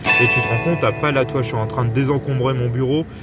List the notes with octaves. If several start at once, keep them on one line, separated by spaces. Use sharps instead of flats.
D2 A2 F#4 B4 A5